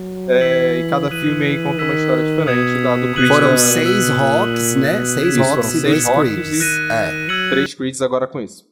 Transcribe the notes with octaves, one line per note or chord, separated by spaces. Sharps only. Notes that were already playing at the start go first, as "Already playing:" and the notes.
Already playing: F#3
E3 E6 G#6 B6 F#7
E3 D#6 F#6 B6 D#7 F#7
D#3 E6 G#6 B6 E7
B2 D#6 G#6 C#7 E7
B2 F#6 B6 D#7 F#7
E6 G#6 B6 D#7 F#7
A#2
E6 G#6 B6
B2
C#3 G#6 B6 E7
B2
G#6 C#7 E7
D#3
F#6 A#6 D#7
F#3 E6 G#6 C#7 F#7